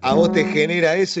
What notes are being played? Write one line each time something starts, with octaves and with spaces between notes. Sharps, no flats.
F#3 G#3